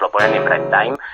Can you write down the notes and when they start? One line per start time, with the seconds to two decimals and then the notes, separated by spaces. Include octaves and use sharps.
0.19 C#3 E3 F#3 A3 A#3 D#4